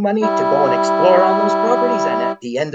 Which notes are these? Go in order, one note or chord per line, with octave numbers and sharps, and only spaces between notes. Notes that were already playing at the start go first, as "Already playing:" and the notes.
G3 E4